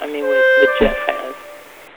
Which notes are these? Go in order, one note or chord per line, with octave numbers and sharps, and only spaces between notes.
C5
D5